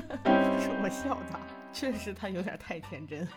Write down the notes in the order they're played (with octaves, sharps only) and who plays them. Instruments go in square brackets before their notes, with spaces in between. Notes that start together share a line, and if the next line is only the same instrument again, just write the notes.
[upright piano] G3 C4 C#4 D#4 E4 G4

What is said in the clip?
不是我笑他，确实他有点太天真。